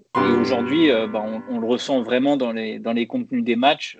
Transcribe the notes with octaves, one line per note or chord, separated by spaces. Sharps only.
G2 C3 B3 B4 C6